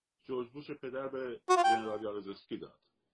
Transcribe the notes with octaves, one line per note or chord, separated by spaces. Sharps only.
F#4
F4
G5